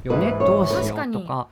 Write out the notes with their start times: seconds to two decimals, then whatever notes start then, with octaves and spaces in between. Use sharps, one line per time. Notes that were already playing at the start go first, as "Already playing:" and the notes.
0.10 G#2 E3 B4
0.40 C#5
0.70 B4